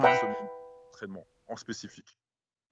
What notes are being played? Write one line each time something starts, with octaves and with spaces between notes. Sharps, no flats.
B4 E5 F#5 G5 A#5